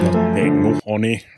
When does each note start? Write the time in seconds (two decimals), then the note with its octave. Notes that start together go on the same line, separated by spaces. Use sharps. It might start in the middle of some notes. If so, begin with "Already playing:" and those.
Already playing: F#2 F3
0.14 A3
0.41 D3